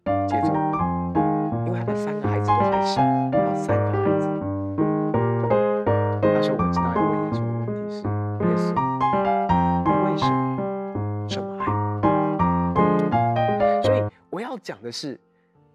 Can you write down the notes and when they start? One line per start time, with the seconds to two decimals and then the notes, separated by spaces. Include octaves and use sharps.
0.06 G2 D5 F5
0.31 F5 G#5
0.43 D#3 G3
0.54 G5 A#5
0.73 D6
0.79 F2 G#5 C6
1.15 D#3 G#3 F5 G#5
1.52 A#2
1.88 G#3
2.24 G#2
2.48 G#5 C6
2.60 G3
2.72 G5 A#5
2.96 C3 F5 G#5
3.32 D#3 G3 D5 F5
3.69 G#2 A#4 D5
3.93 G4
4.05 D#3 G3
4.41 G2
4.78 D#3 G#3
5.14 A#2 G4 A#4
5.43 A#4
5.50 G#3 G#4 C5
5.86 G#2 A#4 D5
6.23 D#3 G#3 C5 D#5
6.59 F2 D6
6.76 A#5 D6
6.95 D#3 G#3 G#5 C6
7.32 A#2
7.68 G#3
8.04 G#2
8.40 F3 G#3
8.76 C3 A#5 D6
9.01 G#5 C6
9.13 G3
9.25 F5 G#5
9.49 F2 G5 A#5
9.85 D#3 G3 G#5 C6
10.21 C3 G#5 C6
10.58 G3
10.95 G#2
11.31 G3
11.60 C6
11.67 G#2 A#5 D6
12.03 D#3 G3 G#5 C6
12.39 F2 A#5 D6
12.75 D3 F3 G#3 G#5 C6
13.11 A#2 F5 G#5
13.36 D#5 G5
13.48 G#3
13.60 D5 F5
13.84 G#2 C5 D#5